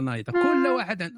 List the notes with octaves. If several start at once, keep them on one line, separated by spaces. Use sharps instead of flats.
F4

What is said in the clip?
نايضة. كل واحد